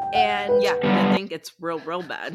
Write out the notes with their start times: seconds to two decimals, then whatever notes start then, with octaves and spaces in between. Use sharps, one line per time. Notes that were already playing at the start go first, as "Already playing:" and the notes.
Already playing: G5
0.15 F#5
0.49 B4
0.83 F#2 D3 G3 B3